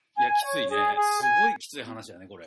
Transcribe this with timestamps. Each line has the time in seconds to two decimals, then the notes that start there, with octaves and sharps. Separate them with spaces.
0.16 G#5
0.43 C#5
0.69 G#4
0.95 G#4
1.22 G#5